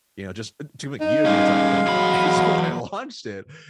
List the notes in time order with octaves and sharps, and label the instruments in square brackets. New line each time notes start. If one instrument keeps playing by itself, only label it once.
[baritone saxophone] D#4
[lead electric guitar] G3 C#4 [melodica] G#3 F5
[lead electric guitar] E2 B5 [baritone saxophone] F#3